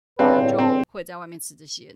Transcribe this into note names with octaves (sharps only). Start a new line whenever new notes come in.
G1 C#3 C4 D4 B4
A2
C4